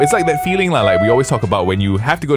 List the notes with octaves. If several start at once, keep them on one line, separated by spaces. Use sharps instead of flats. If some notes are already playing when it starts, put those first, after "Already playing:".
Already playing: F#5
E5